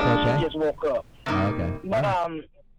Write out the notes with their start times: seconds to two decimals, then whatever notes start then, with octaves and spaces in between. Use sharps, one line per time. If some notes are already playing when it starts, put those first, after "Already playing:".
Already playing: A#2 G#3 D4
1.26 C3 G3 A#3 D#4